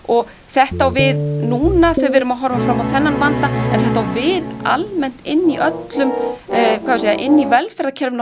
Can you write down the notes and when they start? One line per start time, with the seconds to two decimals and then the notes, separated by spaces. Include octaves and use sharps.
0.71 F2
0.99 D3
1.63 B1
1.81 F#1
1.97 C4
2.53 C#2 B2 A3 C#4
5.42 A#2 E3
5.92 A3 B3 C#4 D#4 A#4
6.49 G2 G3 A#3 B3 F#4 G4
6.81 F#2 G3 A3 E4
7.24 A#2 C#4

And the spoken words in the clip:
Og þetta á við núna þegar við erum að horfa fram á þennan vanda en þetta á við almennt inn í öllum Uh, segja, inn í velferðarkerfinu